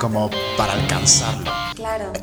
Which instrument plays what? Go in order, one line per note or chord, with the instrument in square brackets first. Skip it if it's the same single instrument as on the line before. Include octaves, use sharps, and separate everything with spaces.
[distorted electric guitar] A#2 C6 [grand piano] G4 C5 D5
[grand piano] F#1 D2 C#3
[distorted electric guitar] A2 C6 [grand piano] F5 D6 F6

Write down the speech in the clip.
como para alcanzarlo. Claro.